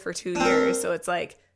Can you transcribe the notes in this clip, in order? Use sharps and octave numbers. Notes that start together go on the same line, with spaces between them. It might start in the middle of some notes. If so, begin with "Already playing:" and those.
C4 D4 A#4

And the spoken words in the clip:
for two years. So it's like,